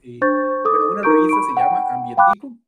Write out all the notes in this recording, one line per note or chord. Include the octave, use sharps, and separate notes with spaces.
D4 C5 C#6 G6 A6
A4 D6 D#6
D#4 A#4 A#5 C#6 G6 D7
B5 C#6 D7
F#5 G5
F5 G5 B5 D6 F#6